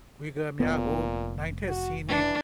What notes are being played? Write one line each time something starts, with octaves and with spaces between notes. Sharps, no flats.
F1 D#2 A#2 B3
F#4
E3 D4